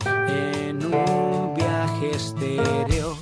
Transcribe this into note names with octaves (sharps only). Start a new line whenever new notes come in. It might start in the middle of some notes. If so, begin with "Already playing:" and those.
G4
D3
E4
A#3